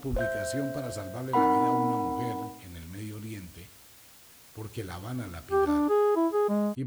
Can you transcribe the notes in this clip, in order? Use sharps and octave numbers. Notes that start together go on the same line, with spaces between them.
C5 E5 G6
C4 D#4 A#4 F#5 B5
G4
D4
G#4
E4
G#4
G#3